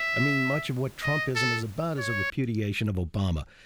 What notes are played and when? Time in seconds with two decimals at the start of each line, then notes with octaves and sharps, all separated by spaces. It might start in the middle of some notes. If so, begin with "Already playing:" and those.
Already playing: E5
1.03 D#5
1.35 A4
1.99 C#5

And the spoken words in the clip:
I mean, much of what Trumpism is about is a repudiation of Obama.